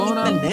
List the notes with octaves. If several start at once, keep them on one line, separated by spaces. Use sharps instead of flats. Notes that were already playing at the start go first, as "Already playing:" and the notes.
Already playing: C4 D#5
F#2